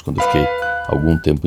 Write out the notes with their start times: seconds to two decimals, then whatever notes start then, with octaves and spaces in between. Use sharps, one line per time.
0.18 B4 F5 B5
0.62 F#6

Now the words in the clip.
quando eu fiquei algum tempo